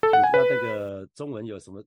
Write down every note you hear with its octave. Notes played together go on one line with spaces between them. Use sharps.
A4
F#5
G#5
B4